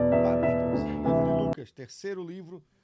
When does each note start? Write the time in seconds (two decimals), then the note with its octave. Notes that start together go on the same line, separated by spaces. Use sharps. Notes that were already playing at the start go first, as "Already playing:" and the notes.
Already playing: E2 B2 D5
0.12 E2 E5
0.42 B2 E5
0.73 D2
1.05 C3 E3